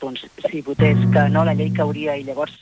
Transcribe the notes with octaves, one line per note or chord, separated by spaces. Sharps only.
A#2 F#3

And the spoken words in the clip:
punt. Si votés que no, la llei cauria i llavors